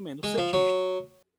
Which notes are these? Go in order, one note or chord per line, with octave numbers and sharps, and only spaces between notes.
G#3
F3
F#3